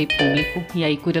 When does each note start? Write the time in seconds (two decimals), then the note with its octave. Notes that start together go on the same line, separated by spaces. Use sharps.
0.10 D#5
0.19 B1 D5
0.37 B4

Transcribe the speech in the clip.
e público e aí cuida